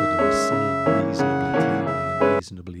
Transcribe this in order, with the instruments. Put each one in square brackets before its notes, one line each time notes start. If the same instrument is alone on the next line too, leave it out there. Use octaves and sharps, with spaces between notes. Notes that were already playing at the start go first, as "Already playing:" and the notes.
Already playing: [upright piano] D#3 [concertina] E5
[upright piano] G#3 C#4
C#3
E3 A#3 C#4
[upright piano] C#3 [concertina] F#5
[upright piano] E3 A#3 C#4
[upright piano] C#3 [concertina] E5
[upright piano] G#3 C#4 G#4 B4